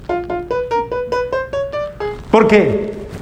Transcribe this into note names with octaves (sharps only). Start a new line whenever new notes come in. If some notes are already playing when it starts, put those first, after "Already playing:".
F4
F4
B4
A#4
B4
B4
C5
C#5
D5
G#4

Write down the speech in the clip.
¿Por qué?